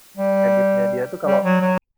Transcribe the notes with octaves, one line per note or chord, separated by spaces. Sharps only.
G3
G3
F#3
F#3